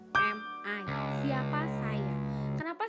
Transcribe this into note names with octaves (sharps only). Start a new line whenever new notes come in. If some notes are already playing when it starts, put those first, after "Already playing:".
D6 G6
C#2